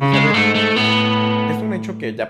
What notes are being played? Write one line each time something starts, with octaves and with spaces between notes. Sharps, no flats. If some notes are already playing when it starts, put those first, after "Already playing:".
Already playing: C#3
G#3
G#2 A3
A3
A2 B3